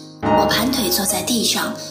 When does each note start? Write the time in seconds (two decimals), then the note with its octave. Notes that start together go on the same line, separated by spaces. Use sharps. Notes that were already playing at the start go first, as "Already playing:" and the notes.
0.23 D2 G#2 D#5 A#5